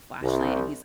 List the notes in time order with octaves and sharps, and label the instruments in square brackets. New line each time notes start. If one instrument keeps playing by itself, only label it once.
[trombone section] C2